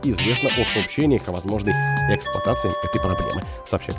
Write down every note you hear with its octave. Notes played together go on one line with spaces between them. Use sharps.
C3
G4
A3
G2
C#3 G#5 G#6
D5 C#6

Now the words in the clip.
Известно о сообщениях о возможной эксплуатации эксплуатации этой проблемы, сообщает